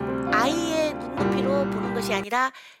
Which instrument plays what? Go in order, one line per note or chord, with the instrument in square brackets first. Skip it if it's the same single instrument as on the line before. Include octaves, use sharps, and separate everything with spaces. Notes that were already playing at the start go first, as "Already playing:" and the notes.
Already playing: [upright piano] D2 C3 G3
C4
F4
D4
F4
C2 A#2 G3
G4